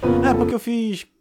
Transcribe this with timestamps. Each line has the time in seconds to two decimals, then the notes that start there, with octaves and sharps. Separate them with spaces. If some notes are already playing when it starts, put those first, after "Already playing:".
0.03 F2 C#3 F3 A#3 B3 B4
0.34 A4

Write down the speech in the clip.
Não, é porque eu fiz